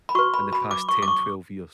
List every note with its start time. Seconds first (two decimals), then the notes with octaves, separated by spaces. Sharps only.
0.09 B5
0.15 F#4 B4 C#6
0.34 B5
0.53 B5
0.71 D6
0.89 C#6
1.02 D6
1.08 C#6